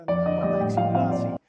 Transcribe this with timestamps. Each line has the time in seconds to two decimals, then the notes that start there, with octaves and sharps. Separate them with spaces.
0.08 F2 D5
0.26 D3 D#5
0.43 G3 D#5
0.60 A2 G5
0.77 F3 F5
0.95 C4 F5
1.11 A#2 D5